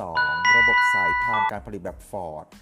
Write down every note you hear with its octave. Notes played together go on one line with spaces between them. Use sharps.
B5 F#6
B5 F#6 B6
B5 F#6
B5 F#6
A5 D6